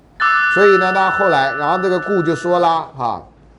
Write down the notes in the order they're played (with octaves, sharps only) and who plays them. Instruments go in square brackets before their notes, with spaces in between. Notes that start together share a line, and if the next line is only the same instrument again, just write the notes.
[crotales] D6 E6 F#6 A6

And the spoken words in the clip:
所以呢，到后来，然后这个顾就说了哈，